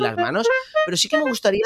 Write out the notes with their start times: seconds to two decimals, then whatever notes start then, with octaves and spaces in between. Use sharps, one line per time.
0.01 G#4
0.18 F4
0.44 A#4
0.50 C5
0.76 D#5
1.13 D#5
1.25 C5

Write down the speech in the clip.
las manos, pero sí que me gustaría